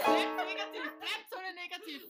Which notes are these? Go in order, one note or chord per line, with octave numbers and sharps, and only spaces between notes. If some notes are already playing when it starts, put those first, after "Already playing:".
D#4 A4 C#5 E5 G#5